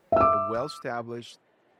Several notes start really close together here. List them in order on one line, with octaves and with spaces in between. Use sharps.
E5 E6 D6